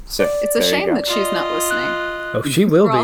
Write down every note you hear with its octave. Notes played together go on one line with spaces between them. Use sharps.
D5
F4 D#5
F#6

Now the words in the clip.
So It's a shame that she's not listening. Oh, she will We're be.